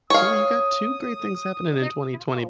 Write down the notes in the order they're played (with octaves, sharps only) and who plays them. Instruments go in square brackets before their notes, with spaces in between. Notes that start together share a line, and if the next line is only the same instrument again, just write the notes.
[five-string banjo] C#5 F5 [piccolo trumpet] D#6